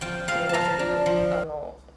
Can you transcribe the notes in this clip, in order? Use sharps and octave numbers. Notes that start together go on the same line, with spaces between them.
F3 G5
F3 F5
F3 A5 A#5
D4
F3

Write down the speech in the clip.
忍ばせるあの